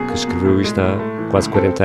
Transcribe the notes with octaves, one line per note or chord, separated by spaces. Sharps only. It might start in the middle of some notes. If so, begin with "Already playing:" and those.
Already playing: F#2 B2 G#4
A#3
B2
A2
G#3
A2
A3
E3
C#2
C4 A4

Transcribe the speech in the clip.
que escreveu isto há quase 40